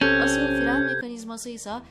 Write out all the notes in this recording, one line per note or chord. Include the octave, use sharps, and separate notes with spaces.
A#1 C3 C#4 A4 G6 G#6